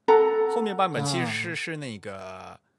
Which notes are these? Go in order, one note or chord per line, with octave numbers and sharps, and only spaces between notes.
A4 F#5 A#5